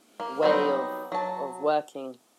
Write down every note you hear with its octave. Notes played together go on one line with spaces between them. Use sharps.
A#3
F#3 G3 B3 C4 D#4
F#3 A5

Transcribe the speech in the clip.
way of of working.